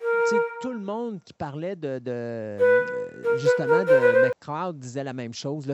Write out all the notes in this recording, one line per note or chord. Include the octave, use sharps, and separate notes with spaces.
A#4
B4
A#4
B4
A#4
C5
B4
C5